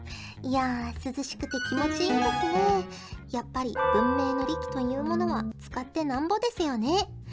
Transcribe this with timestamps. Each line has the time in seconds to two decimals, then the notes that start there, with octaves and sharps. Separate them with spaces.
1.51 F#6
1.64 G6
1.77 D#4
1.95 E7
2.09 B3
2.22 G#5
2.41 F#5
2.55 F#3
3.75 B4 C5 A5 B5 D6
4.98 A3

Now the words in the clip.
いやー、涼しくて気持ちいいですね。やっぱり文明の利器というものは使ってなんぼですよね。